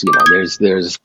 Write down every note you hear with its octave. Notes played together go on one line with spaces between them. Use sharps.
D6
G6
D#6
G#6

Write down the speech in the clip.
You know, there's there's